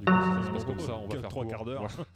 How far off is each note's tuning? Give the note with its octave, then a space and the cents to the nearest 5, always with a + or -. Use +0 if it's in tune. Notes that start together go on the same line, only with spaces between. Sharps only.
F#3 +0 A#5 -25